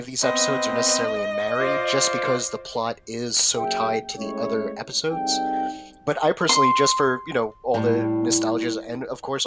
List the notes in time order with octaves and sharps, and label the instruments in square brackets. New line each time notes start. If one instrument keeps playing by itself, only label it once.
[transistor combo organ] B3 C4 [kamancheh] D#5
[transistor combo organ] F4 D5 [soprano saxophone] C5
[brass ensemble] F#2 A#3 G#4 E5 G5
G#3 A3 C#4 E4 C#5
G3 C4 D#4 G#4 A4 G5
[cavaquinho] C6
[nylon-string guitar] A2 G3